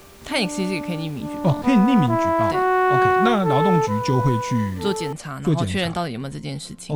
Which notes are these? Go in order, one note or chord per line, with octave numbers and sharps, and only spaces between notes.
D4
D4
B3
E4
F#4
A4
B4
A4